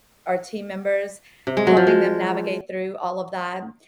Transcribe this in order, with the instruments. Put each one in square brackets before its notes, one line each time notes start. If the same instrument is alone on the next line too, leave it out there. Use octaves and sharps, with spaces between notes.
[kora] C3
G#3
F#3
F3
G#3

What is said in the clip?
our team members, helping them navigate through all of that,